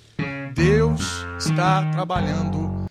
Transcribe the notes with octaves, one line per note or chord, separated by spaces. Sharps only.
C#3
D#2
F2
D#3
D#3
F#1